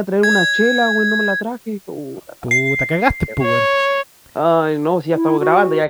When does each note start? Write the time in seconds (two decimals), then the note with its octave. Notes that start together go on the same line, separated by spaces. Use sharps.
0.23 G#6
2.51 C7
3.43 C#5
5.14 E4
5.40 F#4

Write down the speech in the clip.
a traer una chela, weón, no me la traje. Puta. Puta, cagaste, pues, weón. Ay, no, si ya estamos grabando, ya